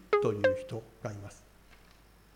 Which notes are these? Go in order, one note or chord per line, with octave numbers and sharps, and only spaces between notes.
G#4
C5